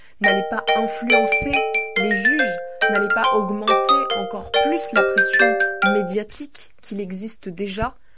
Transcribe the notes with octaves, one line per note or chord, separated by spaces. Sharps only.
A#4 D#5 G5 A#6
A#4 D#5 G5
A4 D5 G5 D7
D7
A4 D#5 G5 D#7
D7
A#4 F5 C7
A#6
A6
C5 F5 G6
A4 D#5 G5 G6
F6
F6
C5 G5 C6
G4 C5 D#5 G5 D6
D#6
A#4 F5
A#4 D5 G5
G4 C5 D#5 F6
G6
A6
G4 D5 F5 G6
G6
C5 G5 F6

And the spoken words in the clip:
n'allait pas influencer les juges, n'allait pas augmenter encore plus la pression médiatique qu'il existe déjà